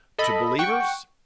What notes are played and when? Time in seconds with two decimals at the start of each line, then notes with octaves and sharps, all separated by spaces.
0.18 A4 D#5 B5
0.59 F#5 G5 C#6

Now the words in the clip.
to believers